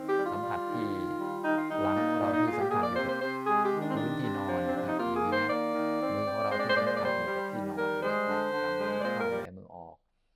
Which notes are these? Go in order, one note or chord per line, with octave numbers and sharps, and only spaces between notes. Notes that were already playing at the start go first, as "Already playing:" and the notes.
Already playing: D#3 C4
G4
G3
F4
G3
D#3
D#3
G3
D#3 D#4
F4
G3 D#4
A#2
A#2
D#4
A#2 F4
G#4
G4
A#3 G#4
D5
C3 C5
C5
C3 C5
G#3 G#4
G4
D#3
D4
C4
C3 D4
C3
F3
C4
C3 D4
D#4
A#3 F4
G#4
D#3
C5
A#3 D5
D#3
C4
C4
G#3 C5
D5
C5
A#2 D5
C5
D5
G3 C5
G3
D#3
G3 A#4
G#3 C5
D3
D3
G#3
D5
A#2 C5
A#4
G3